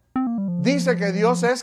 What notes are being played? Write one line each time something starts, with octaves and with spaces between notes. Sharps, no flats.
C4
A#3
G3
F3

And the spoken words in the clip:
dice que Dios es